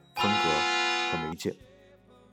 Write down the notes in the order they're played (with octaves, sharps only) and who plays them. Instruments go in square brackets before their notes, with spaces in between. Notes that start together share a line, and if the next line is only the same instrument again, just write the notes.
[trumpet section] B3 F4 [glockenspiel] G#5 B5 E6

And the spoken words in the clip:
风格和媒介。